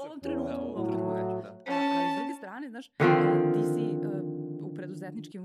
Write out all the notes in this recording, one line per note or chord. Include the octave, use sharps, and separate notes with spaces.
E2 C#4
A2 F#3
C#4 A5
D3 D#3 F3 C4